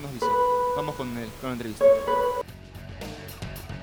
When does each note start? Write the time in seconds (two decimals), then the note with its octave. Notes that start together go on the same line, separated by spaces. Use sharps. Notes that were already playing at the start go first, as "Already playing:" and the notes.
0.22 B4
1.81 C#5
2.07 B4